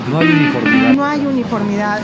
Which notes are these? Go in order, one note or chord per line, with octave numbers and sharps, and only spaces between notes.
D#4
D4
D4
C4